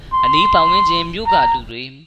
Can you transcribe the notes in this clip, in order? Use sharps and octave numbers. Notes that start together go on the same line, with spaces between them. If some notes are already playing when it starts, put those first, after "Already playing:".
C6
A#5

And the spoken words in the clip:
အနီးပတ်ဝန်းကျင်မြို့ကလူတွေ